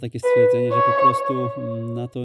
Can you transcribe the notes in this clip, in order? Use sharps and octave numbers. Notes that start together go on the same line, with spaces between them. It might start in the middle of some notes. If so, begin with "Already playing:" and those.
B4
C#5